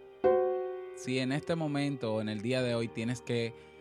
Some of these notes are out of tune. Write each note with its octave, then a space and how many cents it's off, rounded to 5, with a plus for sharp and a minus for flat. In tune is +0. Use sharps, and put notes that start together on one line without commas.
F#4 +0 C5 -20